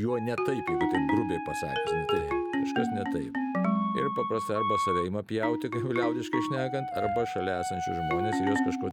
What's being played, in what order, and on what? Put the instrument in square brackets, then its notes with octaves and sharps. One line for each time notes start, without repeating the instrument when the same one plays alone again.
[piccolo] G#5
[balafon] F#4 [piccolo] G#5
[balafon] F4 [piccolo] F#5
[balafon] D#4
[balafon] C#4 [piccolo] G#5
[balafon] D#4
A#4
G#4
G#4
F4
C#4
[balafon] A#3 [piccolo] F#5
[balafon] C#4
[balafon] C4 [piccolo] G#5
[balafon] F#3
[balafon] G#3 [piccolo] C#6
[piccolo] C#6
[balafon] D#4
F4
F4
D#4
[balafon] D#4 [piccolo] C#6
[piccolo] F5
F#5
F5
F#5
[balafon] F4
C#4
C#4
C4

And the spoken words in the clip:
juo ne taip, jeigu taip grubiai pasakius. Ne taip. Taip. Kažkas ne taip. Ir paprastai arba save ima pjauti, kaip liaudiškai išnekant, arba šalia esančių žmonės ir juos kažko